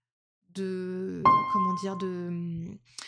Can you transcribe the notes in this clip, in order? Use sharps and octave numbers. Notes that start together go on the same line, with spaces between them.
C6